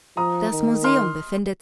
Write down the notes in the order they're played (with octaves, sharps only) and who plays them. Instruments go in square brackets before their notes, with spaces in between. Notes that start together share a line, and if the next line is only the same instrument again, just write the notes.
[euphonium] F3 [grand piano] A#5 D#6
[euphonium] D#3
[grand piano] C6 F6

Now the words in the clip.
Das Museum befindet